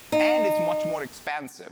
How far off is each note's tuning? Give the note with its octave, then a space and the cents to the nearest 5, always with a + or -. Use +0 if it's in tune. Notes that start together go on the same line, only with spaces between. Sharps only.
D#4 -25